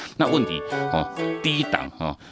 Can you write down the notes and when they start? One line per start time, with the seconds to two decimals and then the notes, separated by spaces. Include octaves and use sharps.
0.24 B2 D4 A4 C#5
0.70 C#3 G4 B4 F#5
1.16 E3 A3 C#4 G4 C#5
1.63 D4 G4 C#5 E5